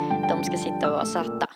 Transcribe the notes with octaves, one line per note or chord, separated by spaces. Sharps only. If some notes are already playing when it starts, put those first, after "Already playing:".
Already playing: D3 F3 A5
G2 G5
G5
A1 A5
F3
D3
A#1 E6
A3
A#2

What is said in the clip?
de ska sitta och vara söta.